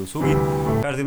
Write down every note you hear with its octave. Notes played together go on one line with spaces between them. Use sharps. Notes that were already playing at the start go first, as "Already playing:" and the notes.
D2 C3 E3 G3 C4
A2 A3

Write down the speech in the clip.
usługi. W każdym